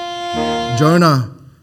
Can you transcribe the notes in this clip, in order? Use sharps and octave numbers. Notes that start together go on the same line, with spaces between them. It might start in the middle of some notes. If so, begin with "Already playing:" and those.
Already playing: F4
D#2 D#3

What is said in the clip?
Jonah